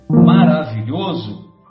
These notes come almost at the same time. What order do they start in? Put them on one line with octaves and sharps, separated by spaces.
D#3 A#3 F3